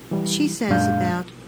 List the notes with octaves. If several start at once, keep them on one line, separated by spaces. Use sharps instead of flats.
E3 G3
F#2 A#2 G#3 D4 F5 G6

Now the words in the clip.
she says about